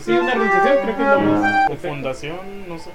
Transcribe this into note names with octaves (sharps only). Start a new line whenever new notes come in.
F4
A5
G4
C#5
G3
C#4
G#2
G5